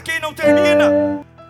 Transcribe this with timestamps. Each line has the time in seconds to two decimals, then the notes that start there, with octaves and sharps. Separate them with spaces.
0.43 G2 D4 D5